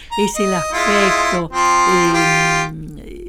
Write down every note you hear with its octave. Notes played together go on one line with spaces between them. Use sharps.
A#5
D#5
G#3 E4 F4
F3 C4
F4 G4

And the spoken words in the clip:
es el afecto. eh,